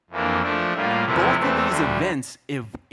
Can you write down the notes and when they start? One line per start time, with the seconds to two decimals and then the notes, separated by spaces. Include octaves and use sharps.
0.10 F2 E3 A#3 D4
0.42 F3 A3 D4
0.74 A2 G3 A#3 F4
1.05 E2 C3 F3 A3 E4
1.36 E2 E3 A3 C4
1.67 D2 D3 G3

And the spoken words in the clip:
Both of these events